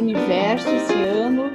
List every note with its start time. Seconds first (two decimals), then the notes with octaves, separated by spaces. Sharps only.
0.15 B3 D4
0.40 F3
0.65 C4 D#4
0.89 F4 G#4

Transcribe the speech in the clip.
universo esse ano